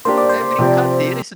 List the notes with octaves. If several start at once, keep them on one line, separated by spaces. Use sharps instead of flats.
A#3 D4 G4 C5
D5
C5
C3 F3 C4 G4 D5